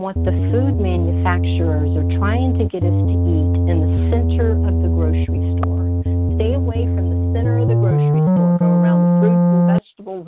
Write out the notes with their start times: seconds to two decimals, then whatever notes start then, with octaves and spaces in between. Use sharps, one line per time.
0.15 E2
0.27 F2
0.39 F#2
0.49 G2
0.74 E2
0.97 F2
2.81 G2
3.05 F2
3.97 E2
5.28 E2
5.36 F2
6.05 F2
6.29 E2
6.52 F2
6.75 F2
7.44 A2
7.68 A#2
7.91 D3
8.14 D#3
8.27 F#3
8.36 F3
8.60 F3